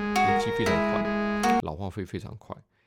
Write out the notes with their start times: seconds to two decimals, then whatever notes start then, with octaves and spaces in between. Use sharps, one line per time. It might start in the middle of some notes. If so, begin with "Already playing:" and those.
Already playing: G#3
0.16 F#4
0.28 A#4
0.66 G#3 E4
1.05 G#3
1.43 A#3 F#4